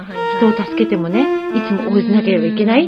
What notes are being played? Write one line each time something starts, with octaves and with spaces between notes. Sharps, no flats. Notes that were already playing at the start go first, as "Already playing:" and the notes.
A#4
E4
F4
A3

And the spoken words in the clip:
人を助けてもね、いつも応じなければいけない？